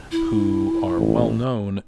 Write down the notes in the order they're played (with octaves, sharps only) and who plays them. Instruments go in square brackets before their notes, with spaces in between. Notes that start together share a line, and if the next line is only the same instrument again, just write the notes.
[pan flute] E4
[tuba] A1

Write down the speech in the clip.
who are well known